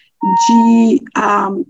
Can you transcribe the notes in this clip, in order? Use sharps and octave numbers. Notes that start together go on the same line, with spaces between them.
A#5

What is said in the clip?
de ah,